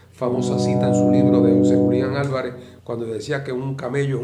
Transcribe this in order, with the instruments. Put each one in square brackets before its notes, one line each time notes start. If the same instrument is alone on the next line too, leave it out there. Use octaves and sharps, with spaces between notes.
[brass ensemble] G2 B2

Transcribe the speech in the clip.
famosa cita en su libro de José Julián Álvarez, cuando decía que un camello es